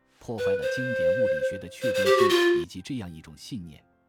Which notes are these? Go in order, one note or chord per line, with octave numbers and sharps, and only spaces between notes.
B4
C5
C5
C5
G4
F#4
F4